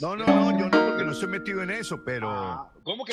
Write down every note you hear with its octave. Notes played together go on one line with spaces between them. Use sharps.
G3 C#4 D4 F#5
A#3 D#4 F#4 F6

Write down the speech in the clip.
No, no, no, yo no, porque no estoy metido en eso, pero, Ah, ¿Cómo que